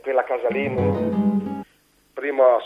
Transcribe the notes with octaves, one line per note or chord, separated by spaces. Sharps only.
G#3
A#2 C#3
G2 C3 D#3 G#4 B4 G5
A3 B3 D#4 F4 B4 D#5
G3 G#3
C#4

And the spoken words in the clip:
quella casa lì, prima